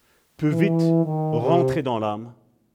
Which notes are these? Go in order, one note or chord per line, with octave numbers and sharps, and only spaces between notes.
E3
D#3
C3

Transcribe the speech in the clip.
peut vite rentrer dans l'âme